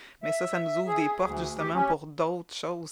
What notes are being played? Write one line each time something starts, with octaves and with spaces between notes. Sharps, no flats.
E5
G#4
D2
G4
C#4